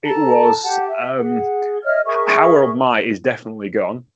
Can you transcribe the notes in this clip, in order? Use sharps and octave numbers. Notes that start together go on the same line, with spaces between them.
A4 A5 A#5
G4 F#5 A5
E5
G#4 F#5
C#5 D#5 E5 F6
G#4 A#4 E5 C#6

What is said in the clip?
It was um, Harold Meij is definitely gone.